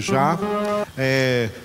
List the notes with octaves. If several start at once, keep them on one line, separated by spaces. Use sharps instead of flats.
G3
G#3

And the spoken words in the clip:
já é,